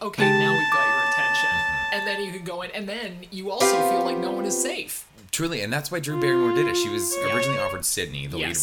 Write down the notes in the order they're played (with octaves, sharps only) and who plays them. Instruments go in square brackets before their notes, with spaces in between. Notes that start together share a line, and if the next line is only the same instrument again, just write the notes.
[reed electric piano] C#3 G#3 G4 [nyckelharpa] A5
[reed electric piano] C#5 D6
[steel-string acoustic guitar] B3 C4 F4 G4 B4 F5
[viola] F4
C#5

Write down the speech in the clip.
okay, now we've got your attention. Mm-hmm. And then you can go in, and then you also feel like no one is safe. truly, and that's why Drew Barrymore did it. She was Yeah. originally offered Sydney the Yes.